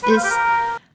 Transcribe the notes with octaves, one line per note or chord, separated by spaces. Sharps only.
B4
C5
F5
G4
A#4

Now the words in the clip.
ist,